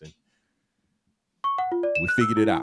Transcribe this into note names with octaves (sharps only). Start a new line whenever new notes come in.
C#6
F#5
F4
D5
E7
F#6
E6
E4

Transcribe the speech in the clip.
And we figured it out.